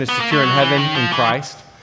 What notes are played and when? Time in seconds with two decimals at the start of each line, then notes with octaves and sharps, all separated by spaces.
0.09 B3
0.20 A#3
0.32 A3
0.43 F#3
0.60 E3
0.78 D#3
0.95 F3
1.12 E3